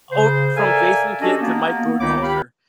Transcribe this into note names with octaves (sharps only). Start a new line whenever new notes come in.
C#3 C5
A4 A#4 D5 E5 F5 G#5
C#4 D4 F#4 G4 A4 D#5
A#3 B3
C#2 D#3 D#4 C#5 B5 D6
D#3 G4 F5 G5 B5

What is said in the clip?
o- from Jason Kidd to Mike Budenholzer.